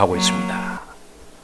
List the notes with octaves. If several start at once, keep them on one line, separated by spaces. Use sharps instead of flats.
F#3 A#3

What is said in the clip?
하고 있습니다.